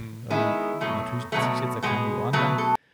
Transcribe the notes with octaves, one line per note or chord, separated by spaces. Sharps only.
D#3 G#3 B3 E4
B2 F#3 A3
B2 F#3 A3 B4
B2 G#3 B3
B2 F#3 A3 B4
A4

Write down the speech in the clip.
Mhm. Ähm, natürlich ziehe ich jetzt ja keinem die Ohren lang,